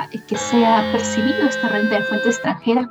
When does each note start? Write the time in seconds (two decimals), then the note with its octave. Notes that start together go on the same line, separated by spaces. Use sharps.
0.34 C5 G#5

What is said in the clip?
que se ha percibido esta renta de fuente extranjera?